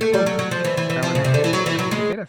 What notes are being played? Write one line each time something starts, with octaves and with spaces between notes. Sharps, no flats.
A3
G3
F#3
F#3
F3
E3
E3
E3
F3
C#3
C3
D3
E3
F#3
E3
F#3
G#3